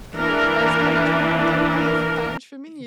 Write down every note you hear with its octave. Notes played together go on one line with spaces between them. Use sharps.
E3 A#3 D4 A#4
A#4